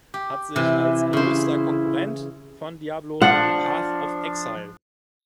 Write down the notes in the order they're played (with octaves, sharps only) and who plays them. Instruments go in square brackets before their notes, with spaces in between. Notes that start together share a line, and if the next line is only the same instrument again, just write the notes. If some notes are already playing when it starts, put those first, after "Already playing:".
[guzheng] G4
[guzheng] C3 E3 [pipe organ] E4
[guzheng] C#3 C5
[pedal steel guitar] F3 D4 [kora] F#5